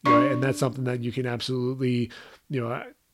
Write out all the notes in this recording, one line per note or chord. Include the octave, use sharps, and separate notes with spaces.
D4 D5 C#6